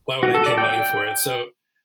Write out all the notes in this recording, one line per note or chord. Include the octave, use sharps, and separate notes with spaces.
F#4
A4
D5
G5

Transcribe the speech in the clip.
Why would I pay money for it? So